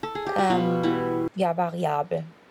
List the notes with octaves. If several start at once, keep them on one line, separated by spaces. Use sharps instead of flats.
A4
G#4
G4
F#4
B2 G3 B3 F4
E3 G3 B3 E4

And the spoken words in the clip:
ähm, ja, variabel.